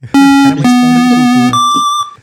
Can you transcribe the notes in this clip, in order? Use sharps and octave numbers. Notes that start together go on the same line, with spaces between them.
C#4
B3
D6